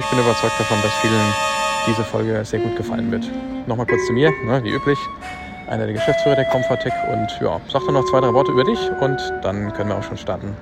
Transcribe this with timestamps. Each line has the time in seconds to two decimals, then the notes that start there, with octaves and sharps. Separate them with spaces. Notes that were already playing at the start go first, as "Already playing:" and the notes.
0.01 C#5 D#5 A5
2.54 F4
2.87 A#3
3.28 C4
3.88 F#4 G4 B6
4.27 G4
4.68 C#6
5.22 F#5
5.97 E5
6.87 F5
7.76 F#4 C6
8.75 F#5
9.65 E4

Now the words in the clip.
ich bin überzeugt davon, dass vielen diese Folge sehr gut gefallen wird. Nochmal kurz zu mir, ne, wie üblich, einer der Geschäftsführer der Comfortech und ja, sag doch noch zwei, drei Worte über dich und dann können wir auch schon starten.